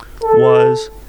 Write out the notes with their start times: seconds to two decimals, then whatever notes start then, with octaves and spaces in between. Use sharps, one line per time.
0.22 A4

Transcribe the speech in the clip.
was,